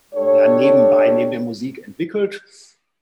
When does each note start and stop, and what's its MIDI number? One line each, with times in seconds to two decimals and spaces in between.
0.15 1.52 62
0.15 1.52 67
0.15 1.52 69
0.15 1.52 73